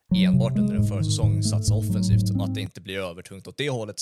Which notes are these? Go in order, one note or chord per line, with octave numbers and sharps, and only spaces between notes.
F#3
C3
G#3
G#2
D#3
G#2
A3
G#2
F#3
G#2
C4